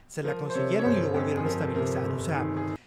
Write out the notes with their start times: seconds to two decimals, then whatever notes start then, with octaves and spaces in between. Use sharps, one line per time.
0.24 F3 A#4
0.50 C5
0.54 C3 C#5
0.79 C#5
0.84 G1 C5
1.14 F2 G#4
1.37 G#4
1.45 F3 A#4
1.75 C3 A#4
2.06 G1
2.35 D#3 G#4
2.57 G#4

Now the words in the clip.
Se la consiguieron y lo volvieron a estabilizar. O sea,